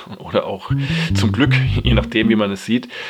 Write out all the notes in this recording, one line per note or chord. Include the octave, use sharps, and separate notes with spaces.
C#3
E3
G2
C3
G1
B1
A#3
G#3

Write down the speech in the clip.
oder auch zum Glück, je nachdem, wie man es sieht,